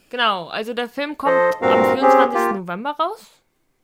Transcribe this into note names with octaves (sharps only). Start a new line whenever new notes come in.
F3 A4 C5 D#5
G2 A#2 C4 F#4 A#4 F5
C4 C#4 G4 G#4
A#3 F4 G4